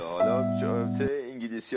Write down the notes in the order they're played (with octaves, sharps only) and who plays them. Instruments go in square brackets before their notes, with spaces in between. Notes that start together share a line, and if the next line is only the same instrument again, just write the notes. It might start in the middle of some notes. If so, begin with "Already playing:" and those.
[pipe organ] A2 G3 B3 [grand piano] E5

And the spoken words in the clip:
حالا انگلیسی